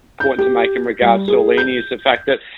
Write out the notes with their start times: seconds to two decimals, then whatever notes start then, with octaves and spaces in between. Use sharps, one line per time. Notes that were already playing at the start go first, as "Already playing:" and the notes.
0.20 G6
0.39 G4
1.02 G3
1.28 G#4
1.58 G6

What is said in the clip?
point to make in regards to Eleni is the fact that